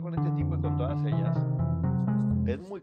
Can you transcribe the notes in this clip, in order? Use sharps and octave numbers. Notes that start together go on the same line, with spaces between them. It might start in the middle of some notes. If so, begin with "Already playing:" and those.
Already playing: E3
D3
F2
D3
D3
C3 E3
E3
C3 D#3
F2 E3
C3 F#3
C3 G#3
F2